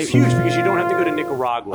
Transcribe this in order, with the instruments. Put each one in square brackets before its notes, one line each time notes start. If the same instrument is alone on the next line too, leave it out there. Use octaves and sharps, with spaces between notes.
[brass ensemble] A1 F4 [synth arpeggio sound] B2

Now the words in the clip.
is huge because you don't have to go to Nicaragua.